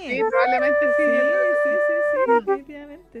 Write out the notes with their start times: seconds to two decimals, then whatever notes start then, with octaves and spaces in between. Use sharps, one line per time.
0.17 A4
0.32 C5
0.45 F#5
0.58 D5
2.16 C5
2.27 A#4
2.47 G4